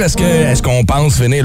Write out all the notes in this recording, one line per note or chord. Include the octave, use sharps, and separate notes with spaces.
G#2 D#3 F#3 A#3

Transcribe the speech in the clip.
Est-ce que est-ce qu'on pense finir?